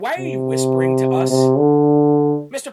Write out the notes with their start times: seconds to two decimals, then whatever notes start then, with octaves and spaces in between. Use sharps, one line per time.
0.18 C3
1.30 C3
1.57 D3